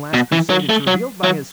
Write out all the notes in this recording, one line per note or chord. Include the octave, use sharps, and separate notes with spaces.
B2
E3
F#3
A3
F#3
F#3